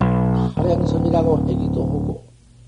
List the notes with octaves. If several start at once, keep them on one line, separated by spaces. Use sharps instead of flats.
B1
D1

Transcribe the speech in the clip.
팔행선이라고 하기도 하고,